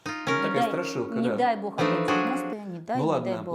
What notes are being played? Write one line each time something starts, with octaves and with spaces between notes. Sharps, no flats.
D#4 F4
C#4 A#4
E3 F3 A3 D4 D#4
F3 F#3 D4 F#4 G#4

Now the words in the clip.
Ну, Не такая дай- страшилка, Не да. дай бог опять 90-е, не дай, ну не ладно, дай бог.